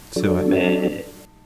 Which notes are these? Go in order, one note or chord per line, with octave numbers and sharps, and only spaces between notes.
F#3 D4 F#4 A4 D5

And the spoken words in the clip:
C'est vrai. Mais,